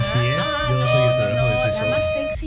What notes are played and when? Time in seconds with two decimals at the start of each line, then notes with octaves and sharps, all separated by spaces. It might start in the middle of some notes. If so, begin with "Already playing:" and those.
Already playing: D5
0.85 D#5
1.32 D#5
1.79 D#5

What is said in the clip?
Así es, yo soy el coreógrafo de ese la show. más sexy.